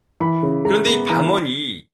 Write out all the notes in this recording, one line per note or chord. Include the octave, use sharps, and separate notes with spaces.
E3 B5
C#3
G#3 A#5
B3
E3 A#5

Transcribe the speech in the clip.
그런데 이 방언이